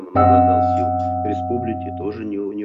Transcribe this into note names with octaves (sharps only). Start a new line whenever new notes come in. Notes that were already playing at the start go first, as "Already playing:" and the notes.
F#2 C4 D#5 F#5 E6